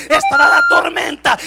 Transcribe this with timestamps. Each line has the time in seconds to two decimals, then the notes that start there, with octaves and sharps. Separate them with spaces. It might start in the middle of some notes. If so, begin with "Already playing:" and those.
0.11 D#6
0.22 G5
0.33 F6